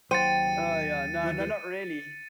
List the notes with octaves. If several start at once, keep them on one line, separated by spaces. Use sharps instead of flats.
D#2 F#3 C5 G5 A6 C#7 D#7